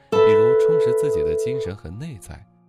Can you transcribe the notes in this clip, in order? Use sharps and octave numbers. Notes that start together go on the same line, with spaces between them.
A4 B4 E5